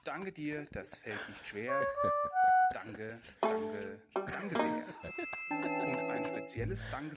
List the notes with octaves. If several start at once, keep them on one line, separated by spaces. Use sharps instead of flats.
C#5
D5
F#5
A3 A4
G3
A#3 D#4
E6 C7
E3 C#4 D4 G5 A5
G1 A2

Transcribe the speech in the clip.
danke dir, das fällt nicht schwer. Danke, danke, danke sehr. Und ein spezielles Danke